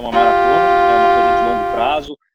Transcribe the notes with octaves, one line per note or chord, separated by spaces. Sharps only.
F4 G4